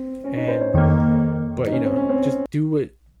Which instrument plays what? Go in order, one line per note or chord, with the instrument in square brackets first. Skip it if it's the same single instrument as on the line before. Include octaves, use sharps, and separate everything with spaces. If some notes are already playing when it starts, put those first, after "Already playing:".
Already playing: [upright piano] C4
C#4
D#4
C5
C#5
[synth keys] F2 D#3 A#3 [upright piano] D#4
[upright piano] D#4
C#4
C4
C#4
C4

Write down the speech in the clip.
and but you know just do what